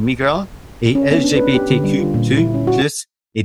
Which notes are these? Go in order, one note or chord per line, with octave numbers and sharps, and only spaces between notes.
C#4
B3
D4
B4
G4
D3
G3
F4
A#2
E4
C#4
F#4